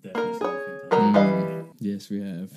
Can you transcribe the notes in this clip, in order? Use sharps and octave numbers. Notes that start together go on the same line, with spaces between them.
A#3 A#4
G#4 C#5
F3 F#3 A#4 A#5
E3 G3 B4 D#5 F5